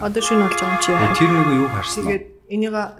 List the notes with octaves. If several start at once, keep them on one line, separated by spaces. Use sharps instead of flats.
F4 G#4 C#6 D6